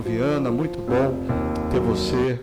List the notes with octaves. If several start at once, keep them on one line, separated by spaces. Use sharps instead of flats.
F3
F3
F1
D#2
F#3